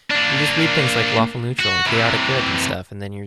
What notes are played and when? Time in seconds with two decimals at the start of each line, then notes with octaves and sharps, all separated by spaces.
0.11 A#3 D4
1.59 F#4
1.86 C3 E3